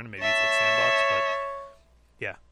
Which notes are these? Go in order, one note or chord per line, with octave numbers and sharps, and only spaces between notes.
C#5 E5 A5